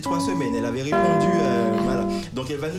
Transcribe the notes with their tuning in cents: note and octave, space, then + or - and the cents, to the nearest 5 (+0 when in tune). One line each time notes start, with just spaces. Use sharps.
C#4 +0 B5 +0
G3 +0 A#3 +10 F4 -35